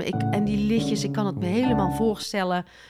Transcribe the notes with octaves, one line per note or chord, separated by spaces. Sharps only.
A2 C#3 E3 F#5
C#2
D3 G#3 C#4
C#3
G#2
C#2 D4 F#5 A5